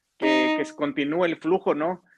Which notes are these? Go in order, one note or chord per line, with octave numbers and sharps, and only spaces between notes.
D#4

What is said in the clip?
que, que continúe el flujo, ¿no?